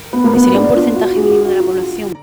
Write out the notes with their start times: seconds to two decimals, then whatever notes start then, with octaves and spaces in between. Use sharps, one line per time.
0.13 B3
0.24 A#3
0.33 B3
0.54 D4
0.75 F4
0.96 F#4
1.16 G#4
1.31 F#4
1.45 F#4
1.59 F4